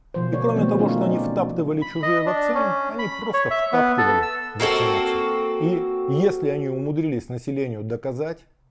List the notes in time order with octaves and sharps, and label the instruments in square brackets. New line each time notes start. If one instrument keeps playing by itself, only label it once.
[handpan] B2 F3 C5
D3 A#3 C#5 D5
D#3 E3 F#3 A3 B3 C4
C#4 D#4 F4 C#5
D5
[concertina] B5
D#5
D4
C#4
B5
C#5
E5
B3
A4
E6
[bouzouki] A#3 C4 F#4 A4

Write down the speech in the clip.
и кроме того, что они втаптывали чужие вакцины, они просто втаптывали вакцинацию. И если они умудрились населению доказать,